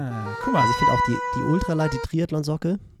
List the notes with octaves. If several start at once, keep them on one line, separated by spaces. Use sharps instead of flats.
G4
A#4
B4
B5
A#4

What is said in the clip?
Ah, guck mal. Also ich finde auch die, die Ultralight, die Triathlon-Socke,